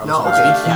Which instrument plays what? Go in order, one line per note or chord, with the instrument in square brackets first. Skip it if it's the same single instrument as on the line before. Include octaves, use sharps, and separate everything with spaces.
[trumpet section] A3 D4 G4 F5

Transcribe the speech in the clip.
Eller Nå, okay, så det er ikke ja.